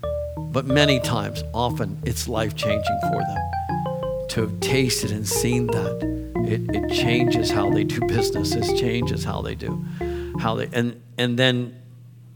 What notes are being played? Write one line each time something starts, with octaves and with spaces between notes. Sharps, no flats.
D#2 D5
D#3
D#2 D5
D#5
D5
D#3
D#2
D#3
D#2
D#3
D5
F2 D#5
F5
D3 F3 F5
F5
G5
F2 G#5
G5
D3 F3 G#5
C5
G#1 C5
G2 F3
G4
G#1 G#4
G2 F3
A#4
A#1 G#4
G#4
A#2 F3 A#4
D5
A#1 D#4
A#2 F3 F4
D2 D#4
F4
D#4
F4
D#4
C3 D#3 F4
D#4
F4
D#4
D2 F4
D#4
F4
D#4
F4
C3 D#3 D#4
G1 F4
G4
F2 D3 F3 D#4
F4
F4
G1 G4
F2 D3 F3
D2
D3 F3
D2 F4
D3 F3